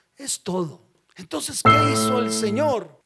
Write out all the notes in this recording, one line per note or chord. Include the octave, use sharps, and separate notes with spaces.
A2 E6 C7 G7